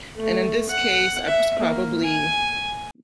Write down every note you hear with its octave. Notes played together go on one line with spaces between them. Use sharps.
A3
F#5
E5
A#3
G#5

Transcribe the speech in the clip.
And in this case, I was probably